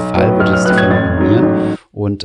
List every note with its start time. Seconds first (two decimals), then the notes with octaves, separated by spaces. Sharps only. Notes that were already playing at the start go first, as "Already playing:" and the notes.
Already playing: B1
0.15 A2 F#3 B3
0.39 B1 F6
0.53 F6
0.65 A2 F#3 B3 F#6
0.78 G#6
0.91 A1 A6
1.17 G#2 F#3
1.43 A1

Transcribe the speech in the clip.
Fall würde es die Firma ruinieren und